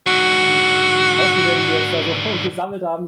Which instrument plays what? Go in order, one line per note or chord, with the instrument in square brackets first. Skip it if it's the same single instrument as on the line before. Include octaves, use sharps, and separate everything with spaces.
[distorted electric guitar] G#2 D3 [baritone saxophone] F#4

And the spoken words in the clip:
diesem Haufen, den wir jetzt da so gesammelt haben.